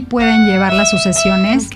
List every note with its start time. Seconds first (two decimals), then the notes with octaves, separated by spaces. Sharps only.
0.20 F#5
0.68 E5
1.15 E5